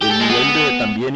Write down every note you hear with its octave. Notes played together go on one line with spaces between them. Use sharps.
G4
A4
G#3
B3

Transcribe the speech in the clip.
el nivel de también